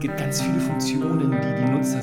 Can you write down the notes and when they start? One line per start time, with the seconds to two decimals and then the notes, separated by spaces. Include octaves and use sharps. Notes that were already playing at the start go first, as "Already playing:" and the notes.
Already playing: D#3
0.08 G3
0.39 C3
0.70 C3
1.01 D#3
1.32 G3
1.63 C3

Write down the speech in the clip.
gibt ganz viele Funktionen, die die Nutzer